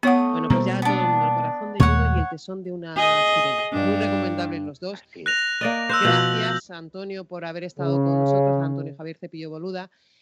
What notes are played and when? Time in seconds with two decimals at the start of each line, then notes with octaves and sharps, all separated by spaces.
0.03 A3 B3 C#5 F#5 D#6
0.50 B2 G3 A#3 C5 A#5
0.82 B3 D4
1.80 D#2 A#2 G#3 A3 C#5 F#5
2.96 G#4 D#5
3.72 G2 D4
5.26 F#6 A#6 F7
5.61 A#3 D5 D#5
5.89 C5 E6 F#6 G6
6.05 B2 F3 F#7
7.79 C#3